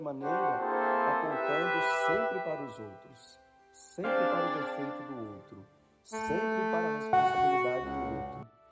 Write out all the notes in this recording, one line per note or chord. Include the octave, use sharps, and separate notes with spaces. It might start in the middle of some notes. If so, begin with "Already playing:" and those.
D4 F#4 G4 C5 F#5
A#3 C4 E4 G#4 A4 C5
G4 B4 E5
C4 D4 G#4 C5 D5 F5
A3
F#4 F#5
C#2